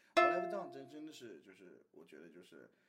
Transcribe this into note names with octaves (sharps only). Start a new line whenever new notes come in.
F4 E5